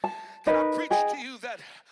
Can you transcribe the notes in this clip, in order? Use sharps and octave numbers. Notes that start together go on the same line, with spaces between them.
A5
D#4 A#4 B4 D#5
G#4 D#5 G5